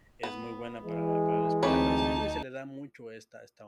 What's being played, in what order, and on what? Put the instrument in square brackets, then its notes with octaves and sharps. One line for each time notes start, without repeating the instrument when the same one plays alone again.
[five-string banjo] B3
[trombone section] E3 G#3
[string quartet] D2 D#4 A5 [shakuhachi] C4 [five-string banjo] G4 B4 C#5